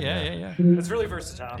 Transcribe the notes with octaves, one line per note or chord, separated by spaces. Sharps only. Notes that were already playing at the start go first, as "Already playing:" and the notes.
F3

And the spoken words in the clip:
Yeah, yeah, yeah. It's really versatile.